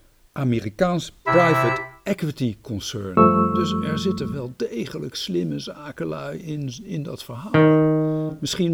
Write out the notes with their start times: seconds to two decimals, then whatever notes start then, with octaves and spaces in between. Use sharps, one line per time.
1.27 C3 E4 E5
3.17 F#2 F3 G3 A3 C#6 E6
7.54 D#3